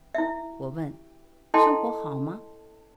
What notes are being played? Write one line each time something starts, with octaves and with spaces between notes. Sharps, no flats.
E4 E5
E4 A4 D#5 G5 A5 C6